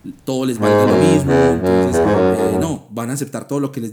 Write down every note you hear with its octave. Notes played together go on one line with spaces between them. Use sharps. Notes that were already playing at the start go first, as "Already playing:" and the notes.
G#2
G#2
F#2
E2
F#2
E2
G#2
F#2
F#2
F#2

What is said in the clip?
todo les valga lo mismo, entonces eh, no, van a aceptar todo lo que les